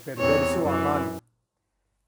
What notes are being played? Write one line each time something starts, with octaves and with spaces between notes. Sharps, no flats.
E2 C3 E3 C#5
F#2 E3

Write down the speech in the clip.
perverso Amán.